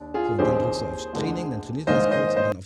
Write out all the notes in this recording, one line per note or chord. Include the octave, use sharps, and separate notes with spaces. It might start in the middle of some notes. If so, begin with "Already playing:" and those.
Already playing: D#2 D4
F4 G#4
D#2 D#3 G3 C4 G4 G#4 C5
D2 D3 G#3
G#2 D#3 A#3 C5 D#5
C5 D#5
C5 D#5